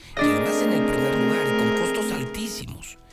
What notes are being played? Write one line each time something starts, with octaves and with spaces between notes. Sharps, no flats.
A3 C4 D4 G#4 A#4 D5 D#5